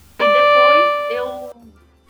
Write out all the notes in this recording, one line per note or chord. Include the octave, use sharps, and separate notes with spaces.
D5